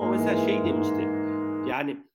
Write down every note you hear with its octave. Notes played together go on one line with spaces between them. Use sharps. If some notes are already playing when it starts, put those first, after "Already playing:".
Already playing: G#2 G#3 A#3
E3
G#2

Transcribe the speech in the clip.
O mesela şey demişti. Yani